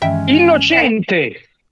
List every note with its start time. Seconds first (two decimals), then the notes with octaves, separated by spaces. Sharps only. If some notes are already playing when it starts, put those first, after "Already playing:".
0.02 G2 D#3 E3 G#3 C#4 E5 G5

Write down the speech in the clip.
Innocente!